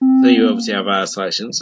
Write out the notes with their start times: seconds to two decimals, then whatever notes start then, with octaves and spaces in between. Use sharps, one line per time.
0.01 C4
0.32 B3
0.47 A#3